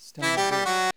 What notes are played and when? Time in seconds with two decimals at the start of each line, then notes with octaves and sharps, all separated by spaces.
0.22 E3 E4
0.37 G3 G4
0.51 G3 G4
0.66 F#3 F#4